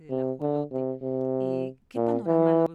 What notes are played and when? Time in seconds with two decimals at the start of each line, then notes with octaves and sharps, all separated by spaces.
0.10 C3
0.41 D3
0.72 C3
1.02 C3
1.95 A#2
2.27 E3